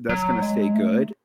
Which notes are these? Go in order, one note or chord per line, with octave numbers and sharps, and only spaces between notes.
F#3
G#3
A3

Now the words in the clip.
That's going to stay good?